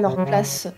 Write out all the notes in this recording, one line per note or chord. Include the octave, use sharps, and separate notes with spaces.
C3
F#3
C#3